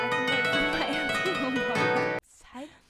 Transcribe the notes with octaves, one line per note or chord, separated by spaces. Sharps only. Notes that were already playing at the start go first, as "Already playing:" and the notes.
Already playing: B2 B3 A4 B4
D#5
E5 F#5
E5
F#3 A3 E4 F#5
G5
F#5
E5
D#5
E5
D#5
B4
B2 F#3 B3 D#4 A4
G4